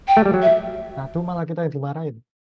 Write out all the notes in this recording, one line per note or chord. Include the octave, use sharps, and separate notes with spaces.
G5
A3
G3
F#3
E5